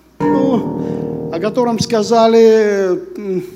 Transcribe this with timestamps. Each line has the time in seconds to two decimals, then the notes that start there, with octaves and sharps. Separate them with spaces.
0.20 D#1 C#3 E3 G3 B3 D4 A#4